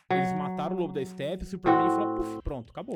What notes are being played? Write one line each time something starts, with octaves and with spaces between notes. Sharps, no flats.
F#3
A2 C4 F#4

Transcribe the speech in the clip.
Eles mataram o Lobo da Steppe, o Superman falou, puf, pronto, acabou.